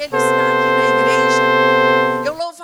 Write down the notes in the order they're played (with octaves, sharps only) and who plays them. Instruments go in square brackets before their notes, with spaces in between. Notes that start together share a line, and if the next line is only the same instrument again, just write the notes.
[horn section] C3 B3 A4 C5